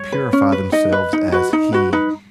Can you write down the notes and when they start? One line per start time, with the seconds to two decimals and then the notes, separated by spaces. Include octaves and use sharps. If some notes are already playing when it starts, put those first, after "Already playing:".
Already playing: C#5
0.12 B4
0.33 C#4
0.52 B4
0.72 D#4 D#5
0.92 B4
1.13 D#4
1.32 F#4 B4
1.53 D#4
1.73 F#4 B4
1.93 D#4 B4